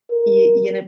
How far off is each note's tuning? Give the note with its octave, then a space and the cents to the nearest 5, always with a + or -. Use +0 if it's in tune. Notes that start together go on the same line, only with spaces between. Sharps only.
A#4 +5